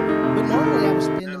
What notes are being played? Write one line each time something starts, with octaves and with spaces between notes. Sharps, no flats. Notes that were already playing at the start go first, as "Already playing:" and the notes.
Already playing: F2 D#3 A3 G4 A#4
D#4
C3
D#3 A#4
A4
G4
D#3 A4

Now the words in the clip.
good, thing. But normally I was spending yeah.